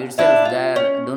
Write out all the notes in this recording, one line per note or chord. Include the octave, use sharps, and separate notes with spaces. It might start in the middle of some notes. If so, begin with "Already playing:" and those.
D4 E4 E5
F4
C#4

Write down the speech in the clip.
itself, there do